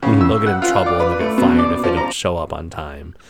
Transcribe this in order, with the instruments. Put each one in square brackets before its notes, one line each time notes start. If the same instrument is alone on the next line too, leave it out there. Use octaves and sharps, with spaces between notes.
[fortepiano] C#3
E6
F#5
F4
D5
B4
A3
B2
D5
F3
A#5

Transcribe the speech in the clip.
Mm-hmm. They'll get in trouble and they'll get fired if they don't show up on time.